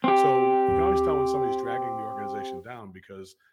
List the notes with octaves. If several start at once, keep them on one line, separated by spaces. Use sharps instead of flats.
C4 G4